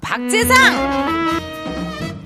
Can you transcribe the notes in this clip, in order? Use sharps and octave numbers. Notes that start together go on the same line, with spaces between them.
B3
C#4
E4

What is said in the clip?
박재상!